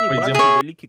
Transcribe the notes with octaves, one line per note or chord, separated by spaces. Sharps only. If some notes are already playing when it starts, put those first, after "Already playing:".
Already playing: E5
G#4 C#5